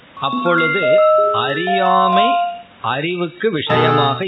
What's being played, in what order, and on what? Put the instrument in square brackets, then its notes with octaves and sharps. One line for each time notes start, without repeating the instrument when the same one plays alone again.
[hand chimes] C#6
B3
F6
C7
D#5
E6
G#4
A6
F5
C6
F5
[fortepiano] B2 [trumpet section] G#4 A4